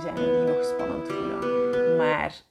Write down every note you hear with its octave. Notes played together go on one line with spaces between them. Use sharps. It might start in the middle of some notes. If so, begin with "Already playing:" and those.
Already playing: E4
B3
E4
E4
G3
B3
B3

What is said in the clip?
zijn en die nog spannend voelen. Maar